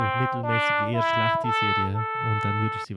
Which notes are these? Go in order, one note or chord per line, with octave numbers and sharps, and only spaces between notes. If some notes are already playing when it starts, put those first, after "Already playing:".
Already playing: C4
D4
E4
A4
A4